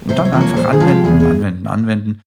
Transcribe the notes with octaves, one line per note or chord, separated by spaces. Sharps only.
C3 C5
C#5
F3 A#3
C#5
A#2 C5
G#4
F3 G#3
G4
E2 G#4
G#4